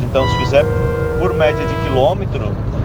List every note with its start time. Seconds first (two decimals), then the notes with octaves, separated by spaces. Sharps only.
0.19 E2 B5
0.57 A#4 C5
1.46 E4